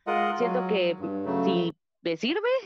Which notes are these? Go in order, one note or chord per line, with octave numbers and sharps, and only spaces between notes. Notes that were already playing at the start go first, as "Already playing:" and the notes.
G#3 F4 A#4 D#5 F#5
F#3
G2
C#3 F#3 A3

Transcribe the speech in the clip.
Siento que si me sirve,